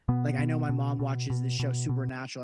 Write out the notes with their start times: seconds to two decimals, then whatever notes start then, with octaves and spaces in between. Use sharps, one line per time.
0.08 B2 B3
0.39 B2
0.69 B2
0.99 B2
1.30 B2
1.59 B2
1.89 B2